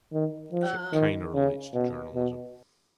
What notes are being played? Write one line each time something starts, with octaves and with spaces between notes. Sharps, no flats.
D#3
F3
D#3
C#3
B2
B2